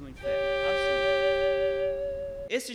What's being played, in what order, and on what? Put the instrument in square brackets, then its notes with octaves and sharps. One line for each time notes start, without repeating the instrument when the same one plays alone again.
[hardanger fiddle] G4 [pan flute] C#5